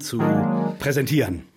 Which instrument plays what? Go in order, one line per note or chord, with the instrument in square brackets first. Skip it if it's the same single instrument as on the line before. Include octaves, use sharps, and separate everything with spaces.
[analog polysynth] D#3 F#3 G#3 A#3 D4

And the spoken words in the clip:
zu präsentieren,